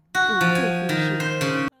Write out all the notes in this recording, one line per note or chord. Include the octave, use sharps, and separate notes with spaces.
F#4
F3
G#5
D#3
C5
C#3